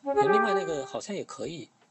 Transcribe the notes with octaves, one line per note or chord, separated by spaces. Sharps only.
C#4
G#4
G4